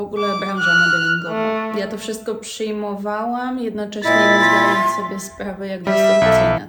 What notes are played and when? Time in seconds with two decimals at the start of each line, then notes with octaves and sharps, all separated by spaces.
0.17 D6
0.58 F6 F#6
1.30 A3
4.05 A#2 E4 D#5 A6 B6
4.40 C6
5.87 G3 E5
6.22 B1 A4